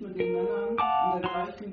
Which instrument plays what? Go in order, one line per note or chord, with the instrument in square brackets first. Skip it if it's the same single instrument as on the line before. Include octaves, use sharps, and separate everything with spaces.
[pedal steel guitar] A#4
F5 F#5 A5 D6
F#3 C6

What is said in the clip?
mit den Männern in der gleichen